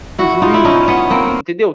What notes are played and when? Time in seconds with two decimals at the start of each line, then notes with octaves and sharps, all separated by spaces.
0.18 E4 F#4
0.42 D#4 F4
0.54 E4
0.65 C#4 D#4
0.88 B3 C#4
1.10 A#3 C4